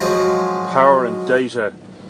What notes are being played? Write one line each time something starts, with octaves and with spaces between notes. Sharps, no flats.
F3 F#3 G#3 F#4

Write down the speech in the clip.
power and data